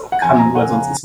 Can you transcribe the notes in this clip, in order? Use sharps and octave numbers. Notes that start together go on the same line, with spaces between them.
F#5
F2 G#5
A#5
F3
F#5
C#3
F5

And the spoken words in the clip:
auch kann, weil sonst ist